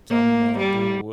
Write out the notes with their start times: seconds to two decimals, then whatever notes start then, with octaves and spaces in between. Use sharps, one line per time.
0.10 A#3
0.59 G3